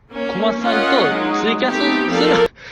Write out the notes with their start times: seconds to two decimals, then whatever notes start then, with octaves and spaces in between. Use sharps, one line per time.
0.11 A#3 C#4
0.61 A#3 C#4 F4 D#5 F#5
1.09 F#3 G#3 D#4
1.69 A3 B3 C4 D#4 G4
2.10 F3 A4 A#4 D5 F5